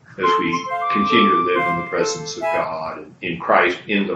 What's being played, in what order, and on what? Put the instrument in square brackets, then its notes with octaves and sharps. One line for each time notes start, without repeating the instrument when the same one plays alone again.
[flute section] A4 [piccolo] C6
[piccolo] C6
[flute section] C5 F5
[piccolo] D6
[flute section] A4
C5 F5
A4
E5 G#5 B5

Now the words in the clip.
as we continue to live in the presence of God and in Christ, in the